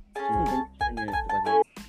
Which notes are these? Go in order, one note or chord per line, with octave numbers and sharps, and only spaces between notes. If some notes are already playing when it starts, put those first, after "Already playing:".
C#4 G#4 A5
A5
G#5
G#5
A5
G#5
A5
A3 C#4 E4 A4 G#5